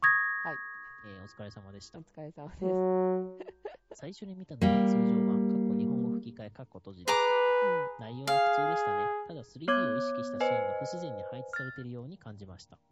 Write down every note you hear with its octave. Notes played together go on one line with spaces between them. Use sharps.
C#6 D#6 G#6 A#6
F#3
G3 A#3
G#4 B4 A#5 D6
G#4 F5
B3 C#5 D6 G#6
B4 C5 D#5 G#5
F6 A6